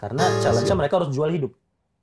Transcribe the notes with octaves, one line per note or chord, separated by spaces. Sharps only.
A2 G3 F4 G#4 A#5